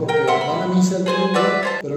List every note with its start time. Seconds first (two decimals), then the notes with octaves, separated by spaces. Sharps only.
0.09 A#4 G5
0.28 E5 F#5 C6
0.41 B5
1.06 G#4 C5 G#5
1.34 F#4 B4 D5 E5
1.63 C#4 C5 A5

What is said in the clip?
Porque van a misa el domingo, pero